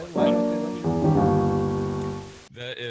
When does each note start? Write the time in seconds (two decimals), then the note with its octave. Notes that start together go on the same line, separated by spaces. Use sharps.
0.15 F#3 A#3 D4
0.84 E2
1.02 D#3 G3 C#4 G4
1.15 G1 D#2